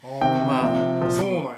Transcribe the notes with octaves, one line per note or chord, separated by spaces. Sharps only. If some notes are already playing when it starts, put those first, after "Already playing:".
C3 D#3 G5
C3 F3
A#2 F3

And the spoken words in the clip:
まあそうなんや。